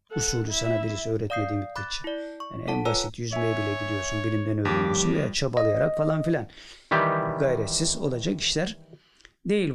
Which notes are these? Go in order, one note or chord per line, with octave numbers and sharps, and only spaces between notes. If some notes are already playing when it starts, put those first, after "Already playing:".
A4 F#5
E4 E5
D5 F5 D#6 G6 C7
B5 D6 F#6 A6
E4 D5
C#6
A4 F#5 A5
F4 B4 C#5 G#5 A#5 E6
C#5 E5 G#5
D#2 F3 G3 G4 D6 B6
D#5
D#3 E3 G3 G4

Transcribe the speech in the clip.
usulü sana birisi öğretmediği müddetçe. Yani en basit yüzmeye bile gidiyorsun, birinden öğreniyorsun veya çabalayarak falan filan. Gayretsiz olacak işler değil